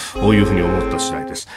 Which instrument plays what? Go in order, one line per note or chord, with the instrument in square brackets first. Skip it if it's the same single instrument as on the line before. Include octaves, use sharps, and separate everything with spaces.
[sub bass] G1 [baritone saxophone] A2 [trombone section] C4 [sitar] G#4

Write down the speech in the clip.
というふうに思った次第です。